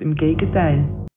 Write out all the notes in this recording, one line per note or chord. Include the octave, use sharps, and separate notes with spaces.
G#1 F#2